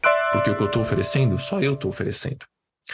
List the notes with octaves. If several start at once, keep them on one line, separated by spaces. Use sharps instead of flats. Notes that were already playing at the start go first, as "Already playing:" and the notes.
D5 E5 C6 E6 F#6 D7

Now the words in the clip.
Porque o que eu estou oferecendo, só eu estou oferecendo.